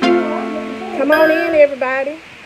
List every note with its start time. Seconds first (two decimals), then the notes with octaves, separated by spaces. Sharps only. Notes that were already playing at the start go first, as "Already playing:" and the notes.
0.02 A3 C4 F4 F5
1.12 F#4 D#5 E5 G6 G#6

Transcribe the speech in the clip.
Come on in, everybody.